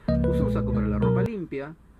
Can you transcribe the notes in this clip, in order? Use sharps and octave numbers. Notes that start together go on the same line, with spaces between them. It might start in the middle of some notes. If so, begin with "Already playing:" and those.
C#2 C#3 F3 A#3 D#5
B4
B1 A#2 G#3
C#2 B2 G#3
B2 F#3 A#4